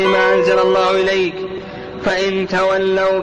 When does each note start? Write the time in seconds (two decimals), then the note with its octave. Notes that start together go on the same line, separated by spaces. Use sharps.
0.04 B4 C6 C#6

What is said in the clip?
ما أنزل الله إليك. فإن تولوا